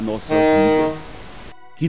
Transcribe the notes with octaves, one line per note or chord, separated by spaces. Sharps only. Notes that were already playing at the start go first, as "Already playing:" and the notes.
D#3